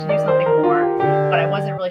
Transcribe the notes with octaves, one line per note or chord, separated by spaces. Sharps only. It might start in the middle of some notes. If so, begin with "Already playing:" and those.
Already playing: D#3
D5
C5
A#4
F4
G4
D3 G4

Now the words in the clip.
to do something more, but I wasn't really